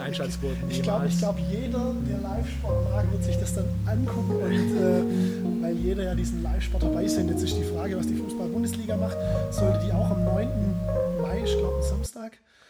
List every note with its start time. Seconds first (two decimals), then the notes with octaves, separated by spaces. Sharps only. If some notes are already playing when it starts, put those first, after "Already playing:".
Already playing: F3 C#5
0.28 C2
0.63 F3 C#5
0.97 F3
1.31 C#2
1.66 A#3
2.00 C3
2.34 C#2
2.69 G#2 C5
3.03 F3
3.38 F3
3.73 G#2
4.07 F#3 A#4
4.30 G#4
4.42 A#3
4.71 G#4
4.76 A#3 F#4
5.10 F#3
5.45 A#3 F4
5.79 A#1
6.13 A#2
6.47 A#1
6.82 A#3 D#4
6.99 D#4
7.17 F2 F4
7.28 F#4
7.34 F4
7.51 F2 G#4
7.86 A#3
8.20 A#3 A#4
8.55 F#2
8.89 F#2 C#5
9.12 D#5
9.24 G#1
9.35 C#5
9.58 G#2 D#5
9.92 F3
10.26 F3 C#5
10.61 F3
10.89 C#5
10.95 F3 C5
11.19 A#4
11.30 C#2
11.42 G#4
11.64 C#2 C5